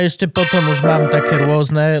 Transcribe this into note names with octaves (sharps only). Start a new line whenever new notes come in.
C5 A#5 D6 E6 G6
A#3 D4 F#4 A#4 D5 E5